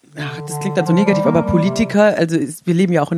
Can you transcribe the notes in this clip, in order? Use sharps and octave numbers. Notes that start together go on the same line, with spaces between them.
D3
D3
D3
F3
G3
A#3
G3
C3